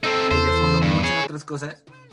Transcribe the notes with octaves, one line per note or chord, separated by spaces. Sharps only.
C4 D#4 A4
E2 C5
G2
G#4 C#5